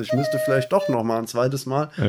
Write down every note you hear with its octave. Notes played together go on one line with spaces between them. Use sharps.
D#5
F5
D#5
D5